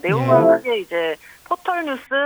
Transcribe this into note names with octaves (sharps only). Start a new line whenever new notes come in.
C3 F3 A3 E4